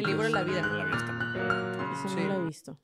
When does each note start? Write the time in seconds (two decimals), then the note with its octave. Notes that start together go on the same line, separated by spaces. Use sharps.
0.05 D#3 F6
0.34 F6
0.48 G#3
0.63 F#6
0.92 A#2 F6
1.20 F#6
1.35 F#3 A#3
1.50 F6
1.79 C#3 C6
2.22 G#3